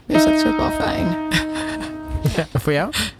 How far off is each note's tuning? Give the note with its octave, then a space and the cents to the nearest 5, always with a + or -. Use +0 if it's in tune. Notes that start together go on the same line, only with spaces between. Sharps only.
D#4 +0 E5 +0